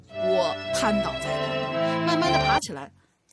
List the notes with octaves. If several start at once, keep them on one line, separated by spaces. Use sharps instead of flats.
G2 G3 D4 E5
C2 C3 G3 E4
E2 D3 G3 C4
A2 E3 C4 E4
D2 D3 G3 C4 G5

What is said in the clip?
我瘫倒在地，慢慢的爬起来，